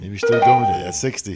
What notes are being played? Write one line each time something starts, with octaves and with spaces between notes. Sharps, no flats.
A#4
D#5
G5